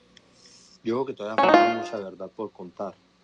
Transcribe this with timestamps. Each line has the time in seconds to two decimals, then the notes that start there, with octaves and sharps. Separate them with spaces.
1.38 C#4
1.43 F#3
1.49 D#4
1.54 F4